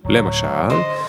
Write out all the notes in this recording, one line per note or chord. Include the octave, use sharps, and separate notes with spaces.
D1 F#3
D3 C5 D#5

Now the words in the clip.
למשל,